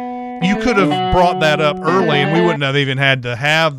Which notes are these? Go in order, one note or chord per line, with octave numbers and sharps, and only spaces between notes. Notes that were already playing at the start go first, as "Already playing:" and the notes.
Already playing: B3
B3
A3
B3
D3 D4
F#3 F#4
C3 C4
A3
F#3 F#4
G3 G4
A3 A4